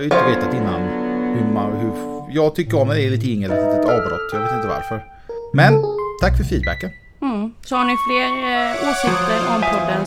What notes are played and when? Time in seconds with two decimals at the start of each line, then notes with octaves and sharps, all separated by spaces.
0.11 D3 F3 F#3 B3 C5 C#5 F5
2.65 A2
3.49 D#4 B4 D#5 E5
3.88 A4 E6 F6
4.32 A4 G5 E6
5.29 A#4
5.54 C#3
5.70 A4
5.83 G#4
5.98 C6
6.22 B1
6.43 C2
6.63 B6
7.73 C#6
8.54 C#5 E5 F#5 D6
9.07 F3 F#3 F4 C5 D#6
9.63 E2 E5 F5 G#5